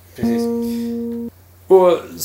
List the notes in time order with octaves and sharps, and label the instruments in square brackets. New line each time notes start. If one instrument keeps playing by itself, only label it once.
[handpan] A#3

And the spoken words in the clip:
Precis. Och